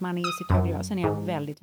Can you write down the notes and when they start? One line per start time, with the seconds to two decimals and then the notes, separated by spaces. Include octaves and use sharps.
0.24 D#6
0.50 F#2
1.04 G#2